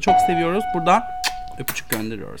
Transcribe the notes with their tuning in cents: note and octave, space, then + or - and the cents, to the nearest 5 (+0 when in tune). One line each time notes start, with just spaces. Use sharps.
F#5 -10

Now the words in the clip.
çok seviyoruz. Buradan Öpücük gönderiyoruz